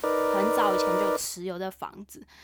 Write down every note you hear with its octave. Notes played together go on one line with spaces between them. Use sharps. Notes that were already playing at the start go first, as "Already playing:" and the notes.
D#4 A#4 B4 D5